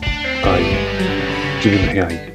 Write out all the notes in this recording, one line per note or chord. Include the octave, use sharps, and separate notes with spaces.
D4
C4
B3
A3
G#3
G3
F#3
D3
C#3
D3
C#3
G3
A3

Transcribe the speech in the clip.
回自分の部屋行っ